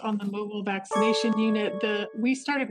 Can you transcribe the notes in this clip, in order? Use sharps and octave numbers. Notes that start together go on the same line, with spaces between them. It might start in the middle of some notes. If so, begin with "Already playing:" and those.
A4 D5 C#6 G#6